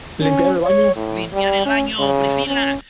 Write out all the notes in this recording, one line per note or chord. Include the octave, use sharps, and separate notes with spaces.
C#4
C#5
A2
G3
C#4
C#3
C#4